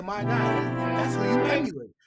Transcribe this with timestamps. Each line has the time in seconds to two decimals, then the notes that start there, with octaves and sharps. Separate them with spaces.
0.15 B2 D3 A3 E4 G4
0.59 B2 F3 C4 E4
1.03 E3 B3 D4 G4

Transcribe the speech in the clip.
my guy. That's that's who you I emulate.